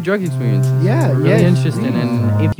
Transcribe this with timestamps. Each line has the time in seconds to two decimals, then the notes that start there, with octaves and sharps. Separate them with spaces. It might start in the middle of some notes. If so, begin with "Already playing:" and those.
0.22 C3
1.21 C3
1.70 A#2
2.19 G#2